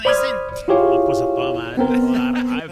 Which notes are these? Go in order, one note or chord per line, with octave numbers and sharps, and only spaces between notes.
C5 D5 B5 D#6 F6 G#6
E4 F4 G4 G#4 C#5 F5
B3 C4 A#4